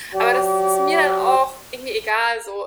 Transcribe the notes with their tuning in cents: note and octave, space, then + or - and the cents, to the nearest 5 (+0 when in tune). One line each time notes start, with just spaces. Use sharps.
F#3 -25 G4 -40 D5 -30